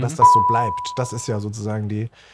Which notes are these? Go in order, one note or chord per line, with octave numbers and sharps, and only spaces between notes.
B5